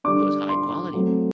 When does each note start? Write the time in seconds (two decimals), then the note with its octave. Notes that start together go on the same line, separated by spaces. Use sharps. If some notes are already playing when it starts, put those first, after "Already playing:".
0.04 D3 G3 D4 D6
0.49 C6
0.94 F#3 A3 C4